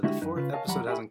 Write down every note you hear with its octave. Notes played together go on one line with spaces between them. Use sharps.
D3 G#3 E4 F#4 G4
F#2 D#4 B4
C#3 F4 B4
A#4 C#5 D#5 F5 G#5 A5
E2 F#3 G3 F#5 A#5 B5
E4 F#4 G4 E5 G#5 B5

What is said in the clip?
the fourth episode hasn't